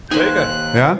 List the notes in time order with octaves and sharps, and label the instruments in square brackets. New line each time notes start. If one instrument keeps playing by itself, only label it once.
[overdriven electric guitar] D#2 [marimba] D#4 [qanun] C5 G#5 [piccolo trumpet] F#6